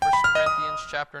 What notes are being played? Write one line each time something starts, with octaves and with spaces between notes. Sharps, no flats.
G5
B5
F6
D#5
D#6